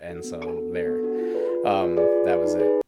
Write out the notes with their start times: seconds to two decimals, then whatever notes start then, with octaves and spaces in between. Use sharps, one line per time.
0.08 D4 F#4 A4
0.24 B3
0.40 D4 F#4 A4
0.56 B3
0.72 D4 F#4 A4
0.87 B3
1.03 D4 F#4 A4
1.18 F4
1.34 G#4 B4 D5
1.50 F4
1.65 G#4 B4 D5
1.82 F4
1.97 G#4 B4 D5
2.12 F4
2.28 G#4 B4 D5
2.44 D#4
2.60 G#4 B4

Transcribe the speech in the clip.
and so there. Um, that was it.